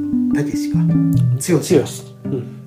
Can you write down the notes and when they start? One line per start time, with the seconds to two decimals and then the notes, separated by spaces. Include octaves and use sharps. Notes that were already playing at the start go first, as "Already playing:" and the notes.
Already playing: D4
0.13 B3
0.33 D4
0.53 D4
0.74 E3
0.95 C#4
1.14 B2